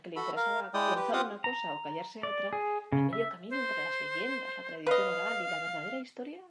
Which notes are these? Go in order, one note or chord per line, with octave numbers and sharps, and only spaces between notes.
F#4 A4 B5
A#4 F5
G#3 E4 D5 G5 D#6
G4 B4
C4 F4 G4 F5 F#5 D#6
A#5
D5
G#4
C#3
E5
C5
B4 D#5 F5